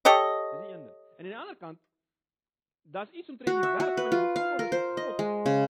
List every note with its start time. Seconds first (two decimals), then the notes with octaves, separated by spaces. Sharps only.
0.05 G4 A4 C#5 D#5
3.47 F#4
3.63 E5
3.80 F#4
3.97 B4
4.12 F4
4.36 F5
4.59 A#4
4.72 C5
4.97 D#5
5.19 G#3
5.46 C#3